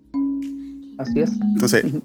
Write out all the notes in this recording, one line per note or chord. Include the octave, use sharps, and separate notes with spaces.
C#4
A#3
G#3
G#3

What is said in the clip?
Así es. Entonces,